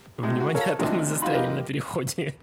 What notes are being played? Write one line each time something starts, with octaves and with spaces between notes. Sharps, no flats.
A2 C3 G#3
F#4
A4 A#4 C#5 F5
D2 C3 F3 D4 D#5 G5
D#4 F4 F#4 F5 B5 C6
F4 G4 A#4 B4 D#5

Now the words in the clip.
внимание, а то мы застрянем на переходе.